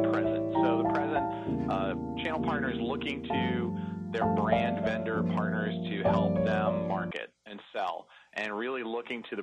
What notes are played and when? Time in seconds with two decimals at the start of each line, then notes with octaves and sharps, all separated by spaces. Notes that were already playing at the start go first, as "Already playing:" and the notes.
Already playing: A2 E3 G3 C#5 D5 E5
0.24 C#5 E5
0.54 A2 E3 G3 G5 A#5
0.85 F5 A5
1.16 F5 A5
1.46 E2 C#3 G3 A#3
2.38 E2 C#3 G3 A#3
3.30 G2 F3 A3 F5 A5
4.21 G2 F3 A3 F5 A5
4.47 E5
4.52 D5 F5
4.83 C#5 E5
5.13 G2 F3 A#3
6.05 G2 F3 A#3 D5
6.36 C#5
6.66 D5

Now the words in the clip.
present. So, the present uh, channel partners looking to their brand vendor partners to help them market and sell, and really looking to the